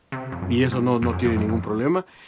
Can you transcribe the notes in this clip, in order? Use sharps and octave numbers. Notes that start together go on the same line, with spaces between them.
C3
F2
F#2
G#2
F2
F#2
F2
F#2
F2